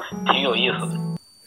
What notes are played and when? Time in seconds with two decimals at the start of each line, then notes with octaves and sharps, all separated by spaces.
0.12 F#3 G#3
0.31 G#3
0.49 F#3 A3
0.69 E3 F#3
0.88 A3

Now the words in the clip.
挺有意思的。